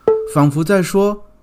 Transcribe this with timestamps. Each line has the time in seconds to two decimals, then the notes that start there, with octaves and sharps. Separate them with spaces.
0.08 A4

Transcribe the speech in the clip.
仿佛在说